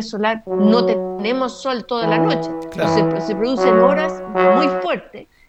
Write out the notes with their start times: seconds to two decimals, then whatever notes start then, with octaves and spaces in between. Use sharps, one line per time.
0.47 F#3
2.02 E3
2.80 E3
3.57 F#3
4.35 F#3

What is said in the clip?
solar no tenemos sol toda la noche, se, se produce en horas muy fuertes